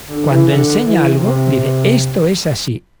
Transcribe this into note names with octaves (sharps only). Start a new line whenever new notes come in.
D3
E3
D3
E3
C3